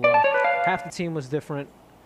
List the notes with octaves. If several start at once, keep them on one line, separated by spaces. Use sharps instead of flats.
D5
A5
C#5
B4
F5